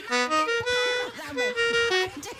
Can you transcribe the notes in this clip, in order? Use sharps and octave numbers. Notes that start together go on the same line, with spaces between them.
B3
D#4
A#4
B4
B4
A#4
A#4
F#4